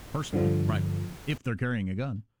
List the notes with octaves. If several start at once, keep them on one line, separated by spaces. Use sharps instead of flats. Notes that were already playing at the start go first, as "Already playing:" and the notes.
G2 D3 F3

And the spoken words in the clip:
Personally, Right. if they're carrying a gun.